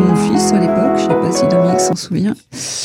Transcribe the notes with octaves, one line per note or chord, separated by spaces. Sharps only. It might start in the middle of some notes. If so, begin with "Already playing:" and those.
Already playing: E2 E3 G#3 B3
G#4
F#4
E4
E4
F#4
B4
C#5
C#5
F#4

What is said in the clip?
mon fils à l'époque. Je sais pas si Dominique s'en souvient.